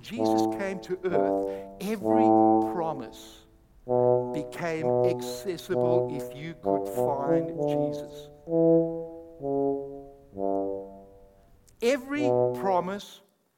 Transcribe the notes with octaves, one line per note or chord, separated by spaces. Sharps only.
A2
G2
A2
B2
B2
B2
G2
B2
E3
D3
E3
C#3
G2
B2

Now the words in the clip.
Jesus came to earth, every promise became accessible if you could find Jesus. Every promise